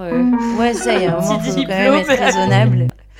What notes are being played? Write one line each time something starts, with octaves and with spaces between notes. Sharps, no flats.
B3
A#3
F#4
E3
B6
A5
B2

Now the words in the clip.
Euh, ouais, ça, il y a un, moment, il faut quand même être raisonnable.